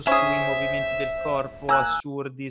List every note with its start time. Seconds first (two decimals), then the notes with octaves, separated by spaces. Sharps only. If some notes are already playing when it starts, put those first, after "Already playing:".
0.07 C#4 G#4 C5 E5
1.69 A#3 G#5 E6 F#6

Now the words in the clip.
sui movimenti del corpo assurdi,